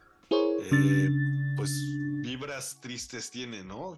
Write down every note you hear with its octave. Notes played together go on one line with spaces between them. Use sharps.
E4 G#4 A#4 C5 C#5
C#3 D4 A6